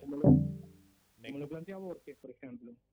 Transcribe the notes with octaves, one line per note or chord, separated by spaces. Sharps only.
F2 D3 G3